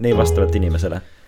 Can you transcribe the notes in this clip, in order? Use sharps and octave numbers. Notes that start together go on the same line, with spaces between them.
E2 G#4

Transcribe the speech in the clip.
nii vastavalt inimesele.